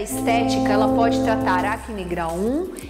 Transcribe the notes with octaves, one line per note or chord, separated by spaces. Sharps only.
A2 C4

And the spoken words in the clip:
estética ela pode tratar acne grau 1